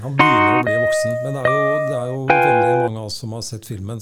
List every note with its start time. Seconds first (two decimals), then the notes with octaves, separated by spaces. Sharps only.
0.19 D#4 F#4 F#5 C6
0.67 D#5
1.45 D#5 D6
2.30 F4 B4 F5 G5 G#5